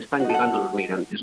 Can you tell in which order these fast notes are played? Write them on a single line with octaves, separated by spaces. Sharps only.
F#4 D#4 A4 F#5